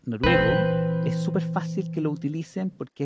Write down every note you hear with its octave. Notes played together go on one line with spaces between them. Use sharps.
A#2 E3 C4 B4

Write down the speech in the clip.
noruego es súper fácil que lo utilicen porque